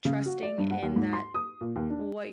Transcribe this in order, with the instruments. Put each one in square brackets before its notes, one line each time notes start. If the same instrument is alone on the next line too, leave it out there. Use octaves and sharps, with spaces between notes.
[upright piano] C#3
F#4
D5
G2
F#5
D#2
G#2
C6
D#6
A#2
D#2
D4